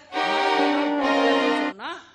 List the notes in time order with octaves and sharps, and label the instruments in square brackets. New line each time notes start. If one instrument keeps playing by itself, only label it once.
[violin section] D#4 G4 A#4 C#5 F#5
[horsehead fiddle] D4
[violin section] C4 F4 A#4 D#5 [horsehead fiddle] C#4
[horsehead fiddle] D4